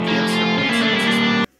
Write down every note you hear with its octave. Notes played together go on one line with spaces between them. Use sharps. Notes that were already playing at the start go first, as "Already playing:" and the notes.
Already playing: F3 A3
A#3
F4
C#4 F4
A#3 E4
A3 D4
G3 A#3 E4
D4